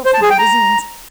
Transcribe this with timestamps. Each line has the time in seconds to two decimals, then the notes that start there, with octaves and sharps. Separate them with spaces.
0.06 C5
0.14 A5
0.22 G#4
0.30 G5
0.39 A#5